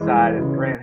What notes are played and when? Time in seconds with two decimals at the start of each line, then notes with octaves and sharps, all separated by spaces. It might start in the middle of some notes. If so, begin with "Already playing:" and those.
Already playing: E3 G#3
0.37 C#3